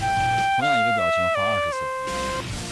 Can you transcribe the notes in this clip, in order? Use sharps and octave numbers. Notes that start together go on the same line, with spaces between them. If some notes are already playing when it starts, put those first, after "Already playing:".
Already playing: G5
F5
E5
D5
C5